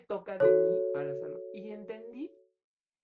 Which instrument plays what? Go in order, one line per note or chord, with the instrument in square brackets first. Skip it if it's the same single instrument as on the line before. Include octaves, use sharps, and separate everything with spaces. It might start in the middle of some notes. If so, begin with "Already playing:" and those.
[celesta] F#4 A4 C#5